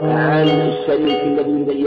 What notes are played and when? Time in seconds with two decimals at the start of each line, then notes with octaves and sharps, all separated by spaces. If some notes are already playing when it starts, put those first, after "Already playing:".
Already playing: D#3 G#4 B4 F#5
0.44 G#4 B4 F#5
1.07 G#4 B4 F#5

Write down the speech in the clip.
عن الشريك الذي